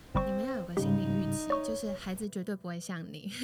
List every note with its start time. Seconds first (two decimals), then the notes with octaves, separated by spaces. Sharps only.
0.15 G1 G3 C4 C#6
0.77 G#2 C#3 G3 D#4 G4
1.50 C#5 D5 C#6